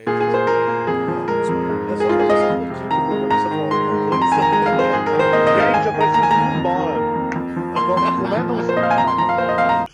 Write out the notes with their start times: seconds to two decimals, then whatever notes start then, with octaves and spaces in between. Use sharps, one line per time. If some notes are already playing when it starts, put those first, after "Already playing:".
0.07 A#2 G#4
0.20 G#4
0.27 A#3
0.34 C5
0.47 A#2 A#4
0.68 A#3
0.87 F2 G#4
1.08 F3
1.28 G#3 A#4
1.49 F2
1.69 G#2
1.89 G#3
2.00 G#4
2.09 G#2 F4
2.19 G#4
2.29 G#3 D#5
2.40 F5
2.50 F2
2.70 C3
2.90 D#3 A#5
3.11 G#3
3.30 G#2 A#5
3.51 D#3
3.71 G#3 C6
3.92 G#2
4.12 F2 C6
4.22 A#5
4.32 D#3 G#5
4.42 A#5
4.52 G#3 A#5
4.66 F5
4.73 F2
4.79 C5
4.93 G#2 G#4
5.06 A#4
5.13 D#3
5.19 C5
5.33 A#3 D#5
5.47 D#5
5.54 G#2
5.60 F5
5.74 D#2 G#5
5.94 D#3
6.01 A#5
6.14 A#3 A#5
6.23 G#5
6.31 D#2 A#5
6.55 F2
6.75 D#3
6.95 A#3
7.15 F2
7.36 F2
7.56 F3
7.76 A#3 C6
7.96 F2 C6
8.17 A#2
8.37 F3
8.57 A#3
8.69 C5
8.77 A#2 D#5
8.83 F5
8.91 G#5
8.98 F2 A#5
9.08 C6
9.18 F3 A#5
9.29 F5
9.38 A#3 C5
9.49 D#5
9.58 F2 F5
9.69 A#5